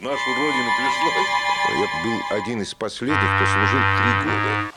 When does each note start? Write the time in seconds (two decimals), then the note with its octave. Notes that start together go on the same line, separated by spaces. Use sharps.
0.11 D5 G#5 B5 C6 A6
3.08 G2
4.25 G#2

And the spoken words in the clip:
нашу родину пришлось. Я был один из последних, кто служил три года.